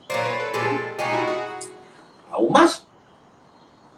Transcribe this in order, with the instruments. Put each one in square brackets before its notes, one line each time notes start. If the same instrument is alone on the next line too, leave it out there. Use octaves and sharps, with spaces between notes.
[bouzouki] A#2 F#3 A#3 [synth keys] C5 D5
[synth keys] B4 C#5
A4 B4
[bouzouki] A#2 F3 G#3 [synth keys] G4 A4
[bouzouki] B2 G#3 B3 D#4 [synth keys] F4 G4
[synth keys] E4 F#4
F#4 G#4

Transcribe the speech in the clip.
¿okay? Aún más,